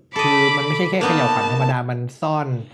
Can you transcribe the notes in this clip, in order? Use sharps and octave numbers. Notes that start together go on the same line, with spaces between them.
A4 D#5 B5 D6
A#3 B3 D#4 A5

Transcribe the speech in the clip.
คือมันไม่ใช่แค่เขย่าวขวัญธรรมดา มันซ่อน